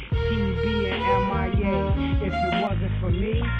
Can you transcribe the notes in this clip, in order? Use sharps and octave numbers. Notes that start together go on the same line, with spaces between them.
A#4
A#4
B4
A#3
G3
C#4
F5